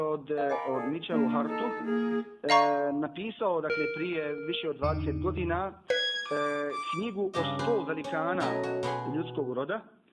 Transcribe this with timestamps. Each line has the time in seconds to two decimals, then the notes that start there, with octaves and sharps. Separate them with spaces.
0.37 A#4 F5
0.49 A#4 D#5 G5 G#5 B5 D6
0.72 G#4 A4 D5
1.11 A#3 D4
1.44 D#4 A4
1.83 A#3 G#4
2.49 D#5 F5 A#5 C#6
3.70 A#4
4.82 E2 G#2 D3 D4 D#4
5.90 B4 G#6
6.28 D6
6.71 D6
7.33 G2 C#3 G#3 G4 C#5 D#5
7.59 G#4 B4 C5
8.04 C#4
8.40 B2 F#3 A3 A#4 C#5 D#5
8.63 F#4 C#5
8.83 B2 B3 G#4 C6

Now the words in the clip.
od, e, od Michelu Hartu, e, napisao, dakle, prije više od 20 godina e, knjigu o sto velikana ljudskog roda